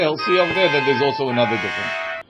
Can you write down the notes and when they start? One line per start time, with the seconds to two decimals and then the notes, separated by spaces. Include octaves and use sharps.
0.18 D#4 G#4 C5 D#6
0.55 A5
1.26 G#3 C4 D#4 F#4 G#5 A5
1.54 D#5
1.81 E5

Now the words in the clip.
he'll see over there that there's also another difference.